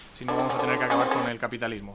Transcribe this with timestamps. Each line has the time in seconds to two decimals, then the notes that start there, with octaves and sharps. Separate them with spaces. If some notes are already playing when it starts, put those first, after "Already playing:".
0.28 D3 D4
0.39 C4
0.49 C#3 C#4
0.59 D3 D4
0.90 C#3 C#4
1.01 C4
1.11 C#3 C#4